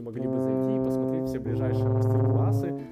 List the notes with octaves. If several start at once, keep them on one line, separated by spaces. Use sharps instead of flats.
C3
A2 C3
C#3